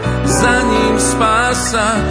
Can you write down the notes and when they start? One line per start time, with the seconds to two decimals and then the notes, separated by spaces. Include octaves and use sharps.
0.24 C#4
0.29 G4
0.34 B3
0.39 B4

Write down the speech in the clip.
za ním spása,